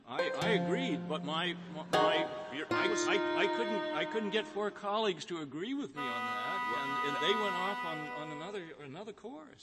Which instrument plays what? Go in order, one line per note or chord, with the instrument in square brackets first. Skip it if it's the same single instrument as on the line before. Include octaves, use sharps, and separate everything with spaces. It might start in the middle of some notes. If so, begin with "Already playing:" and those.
[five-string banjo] C5
[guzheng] F3
[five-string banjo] D#3 F#4 G#4 [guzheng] D#4
[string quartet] D#4 [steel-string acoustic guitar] F4
[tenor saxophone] B3 [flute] D#6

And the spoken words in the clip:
I, I agreed, but my, my, I, was, I, I, couldn't, I couldn't get four colleagues to agree with me on that, well, and, and that, they went off on, on another, another course.